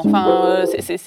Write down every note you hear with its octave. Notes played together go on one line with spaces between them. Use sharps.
G#3 C#4 D#4
E4 F4 G4 A4 B4 C5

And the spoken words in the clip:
Enfin, euh,